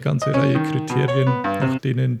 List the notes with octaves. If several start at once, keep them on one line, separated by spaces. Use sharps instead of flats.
D#5
C#4
D#3
B2
C#5
B3
G2
C3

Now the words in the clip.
ganze Reihe Kriterien, nach denen